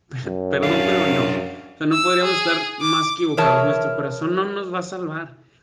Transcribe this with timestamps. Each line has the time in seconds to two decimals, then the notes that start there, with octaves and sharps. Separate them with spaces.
0.23 F#2
0.63 F#3 D4 F5
1.93 E6
2.24 G#4
2.81 D6
3.37 E3 G#4 A#4 C#5 E5 A5